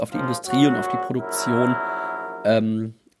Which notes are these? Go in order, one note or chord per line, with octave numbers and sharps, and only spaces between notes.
G#1 D#2 F3 A#3 F4
A#1 F#3 F#4
A#1 F#2 F#3 E4 A#4